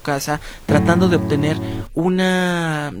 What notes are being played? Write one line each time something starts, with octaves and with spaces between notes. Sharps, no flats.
F#2 A2